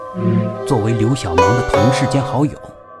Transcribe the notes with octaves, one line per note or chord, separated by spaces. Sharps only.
A2 F3 F#3
G4
D4 B4 F#5
C#3 B3 C4 C#5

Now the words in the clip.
作为刘小芒的同事兼好友，